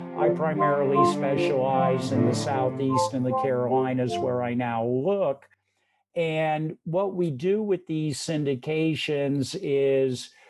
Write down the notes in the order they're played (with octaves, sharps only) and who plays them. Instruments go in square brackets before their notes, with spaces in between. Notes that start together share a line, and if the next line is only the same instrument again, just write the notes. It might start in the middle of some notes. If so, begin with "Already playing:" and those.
Already playing: [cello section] C3 F3
[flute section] F4 A4 D5
[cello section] D3 G3 [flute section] G4 F5 C6
[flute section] F4 A4 F5 C6
D4 F4 C5
[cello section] C3 F3 [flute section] C5 F5 C6
[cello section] A2 D3 [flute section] D4 F4 D5
[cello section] C3 [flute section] D4 G4 D5
[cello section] A2 [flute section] C5 A5 C6
[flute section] C5 G5 C6
G4 C5 G5
[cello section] G2 [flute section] F4 A4 F5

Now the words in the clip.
I primarily specialize in the Southeast and the Carolinas where I now look. And what we do with these syndications is